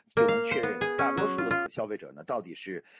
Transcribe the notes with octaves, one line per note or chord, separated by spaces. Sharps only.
A#3
F5
C5
B3
G#4
C#4
F#3
F4
F4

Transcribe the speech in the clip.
就能确认大多数的消费者呢到底是